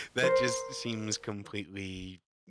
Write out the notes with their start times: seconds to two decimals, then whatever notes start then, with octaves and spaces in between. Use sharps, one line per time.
0.22 A#4 C5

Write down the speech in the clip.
that just seems completely